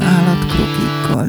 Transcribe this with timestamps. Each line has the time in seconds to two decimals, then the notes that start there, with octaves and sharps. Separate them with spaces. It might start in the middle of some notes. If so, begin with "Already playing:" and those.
Already playing: D3 G3
0.50 E3